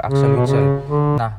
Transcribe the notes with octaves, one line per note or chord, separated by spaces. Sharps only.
C#3
B2
C#3
D3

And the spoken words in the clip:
Axel Witsel. Nah